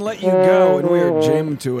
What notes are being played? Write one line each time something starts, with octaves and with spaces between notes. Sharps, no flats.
F#3
F3
D#3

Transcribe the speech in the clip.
Let You Go, and we are jamming to